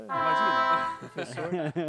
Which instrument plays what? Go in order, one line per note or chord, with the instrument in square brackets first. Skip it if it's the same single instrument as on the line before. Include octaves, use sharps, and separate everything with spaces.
[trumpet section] C4 E4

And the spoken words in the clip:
imagina, professor.